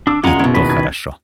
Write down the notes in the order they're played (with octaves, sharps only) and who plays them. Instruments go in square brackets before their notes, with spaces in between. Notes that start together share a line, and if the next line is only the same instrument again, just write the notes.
[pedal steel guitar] D4 [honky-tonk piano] D6 E6
[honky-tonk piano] C#2 F#2 [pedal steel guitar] G#3 F#5 A#5 [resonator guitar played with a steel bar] F4 G#5
[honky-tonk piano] F#1 [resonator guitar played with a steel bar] B2 E4
[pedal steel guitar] D#3 B4
[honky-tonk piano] G#6 A6